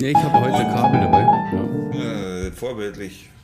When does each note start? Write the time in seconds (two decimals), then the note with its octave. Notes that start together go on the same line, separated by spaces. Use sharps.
0.15 E3 G#5
0.34 G3 G#5
0.54 A2 F#5
0.73 B3 F#5
0.84 G#5
0.93 E3 G5
1.13 G3 G#5
1.28 G#5
1.33 G3 A5
1.52 A#3
1.72 D3
1.92 D3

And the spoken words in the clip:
Ja, ich habe heute Und- Kabel dabei. Ja. Äh, vorbildlich.